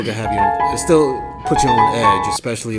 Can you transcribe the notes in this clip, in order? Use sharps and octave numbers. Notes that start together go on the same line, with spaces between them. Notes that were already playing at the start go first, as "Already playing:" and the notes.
F5 G#5
A5
F5 G#5
G#5 B5
F#5
G#5
A5
G#5 B5
A5 C#6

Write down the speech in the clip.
gonna have you on. It still put you on edge, especially